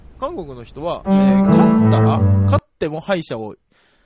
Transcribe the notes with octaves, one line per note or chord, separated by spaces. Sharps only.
G3
E3 A3
A2
G2